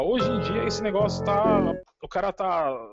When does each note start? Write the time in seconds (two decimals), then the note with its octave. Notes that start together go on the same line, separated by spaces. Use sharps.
0.19 F1 G#4 A4 B4 C5 E6
1.00 F1
1.19 A4
1.44 F1 F#4 A4 C#5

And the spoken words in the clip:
Hoje em dia esse negócio tá, o cara tá